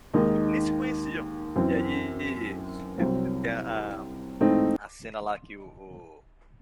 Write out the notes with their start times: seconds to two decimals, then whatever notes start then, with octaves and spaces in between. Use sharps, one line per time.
0.14 D#2 D#3 G#3 D#4
1.56 F#2 E3 C4
2.98 C2 C3 F#3 C4
4.40 G#2 E3 A3 C4 D#4